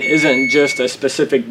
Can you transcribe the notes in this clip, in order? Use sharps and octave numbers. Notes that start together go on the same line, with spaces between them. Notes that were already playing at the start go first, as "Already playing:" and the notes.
C#7